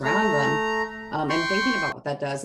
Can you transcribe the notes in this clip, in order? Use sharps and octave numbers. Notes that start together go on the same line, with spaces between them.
A3 A#5
G5 C6 C#6